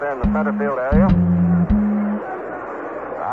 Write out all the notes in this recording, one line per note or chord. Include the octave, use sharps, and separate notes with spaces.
G#3
C#3 G3
F#2 F3
G#3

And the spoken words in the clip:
there in the center field area. All